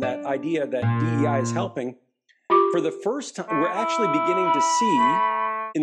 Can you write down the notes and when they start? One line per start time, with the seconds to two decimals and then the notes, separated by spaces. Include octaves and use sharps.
0.02 D4
0.82 A#2
2.50 F4 G4 C#6 D6
3.48 A3
3.75 E4
4.44 B5
4.97 A3